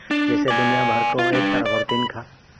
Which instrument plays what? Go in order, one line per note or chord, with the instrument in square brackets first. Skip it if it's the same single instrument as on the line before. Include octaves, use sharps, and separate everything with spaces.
[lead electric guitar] D4
D5 G#5
F4
D4 B4
D5
B5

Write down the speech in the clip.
जैसे दुनिया भर को एक तरफ़ और तीन खा